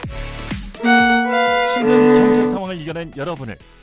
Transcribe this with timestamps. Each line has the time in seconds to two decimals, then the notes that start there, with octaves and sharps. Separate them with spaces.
0.81 A#3 F#5
1.27 B4 F5
1.83 D3 B3